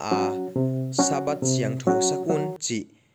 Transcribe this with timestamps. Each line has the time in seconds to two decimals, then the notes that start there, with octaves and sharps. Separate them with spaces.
0.11 F#3 C#4 F#4
0.56 C3
0.98 F#3 C#4 F#4
1.42 C3
1.87 F#3 C#4 F#4
2.30 F#3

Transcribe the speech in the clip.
a sabat siang tho sakun chi